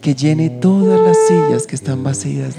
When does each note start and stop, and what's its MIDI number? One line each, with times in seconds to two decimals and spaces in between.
0.24 0.69 47
0.81 1.59 69
1.81 2.25 43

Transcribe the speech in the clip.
que llene todas las sillas que están vacías